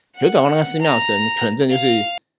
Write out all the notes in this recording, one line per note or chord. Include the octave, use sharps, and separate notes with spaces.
F#5
A#5
F5